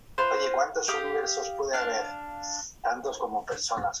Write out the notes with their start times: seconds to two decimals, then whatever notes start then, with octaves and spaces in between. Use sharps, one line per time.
0.18 F4 B4 C5
0.88 G4 F5 D#6
1.73 D4 F5 A5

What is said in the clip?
oye, ¿cuántos universos puede haber? Tantos como personas.